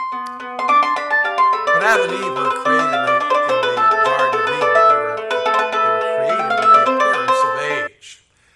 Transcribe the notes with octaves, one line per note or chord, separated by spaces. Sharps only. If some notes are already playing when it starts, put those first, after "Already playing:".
Already playing: C6
B3
B3
C6
D4 D6
C6
D4 B5
A5
G4 F5
C6
A3 B5
D5
G4 C5
B4
C4 B4
C5
C4 B4
C5
B4
C4 D5
E5
D4 F5
D5
D4 D5
C5
D5
A3 C5
B4
A3 A4
A4
B3 C5
C5
B3 A4
B4
A4 D5
E5
D4
A3
B4
A3 A4
C5
B4
A4 B4
A3
A3
G5
F5
A3 E5
D5
C4 C5
D5
C4 B4
C5
A4
D4